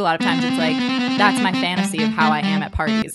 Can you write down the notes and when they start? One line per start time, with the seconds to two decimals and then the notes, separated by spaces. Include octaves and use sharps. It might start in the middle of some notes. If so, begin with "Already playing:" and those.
0.21 B3
0.30 C4
0.40 B3
0.50 C4
0.60 B3
0.69 C4
0.79 B3
0.89 C4
0.99 B3
1.08 C4
1.18 B3
1.28 C4
1.38 B3
1.54 C4
1.77 G3
1.99 A3
2.20 A3
2.43 G3
2.87 A3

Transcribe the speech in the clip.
A lot of times it's like that's my fantasy of how I am at parties.